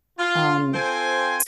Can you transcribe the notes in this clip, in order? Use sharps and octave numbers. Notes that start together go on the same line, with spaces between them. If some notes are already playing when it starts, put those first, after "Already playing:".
F4
C4 F4 A4 C5 G5 G#5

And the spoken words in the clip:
um,